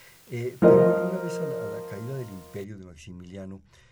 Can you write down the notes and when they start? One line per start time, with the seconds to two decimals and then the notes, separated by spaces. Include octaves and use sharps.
0.62 F3 A#4 D#5